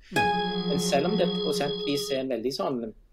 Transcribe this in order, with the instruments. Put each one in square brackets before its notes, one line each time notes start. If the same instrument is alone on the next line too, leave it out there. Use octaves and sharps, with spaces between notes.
[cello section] F3 F#3 [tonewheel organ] G#4 [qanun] G#5